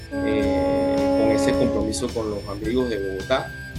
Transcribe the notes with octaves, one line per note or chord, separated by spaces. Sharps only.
C#3 G#3 C#4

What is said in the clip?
eh, con ese compromiso con los amigos de Bogotá.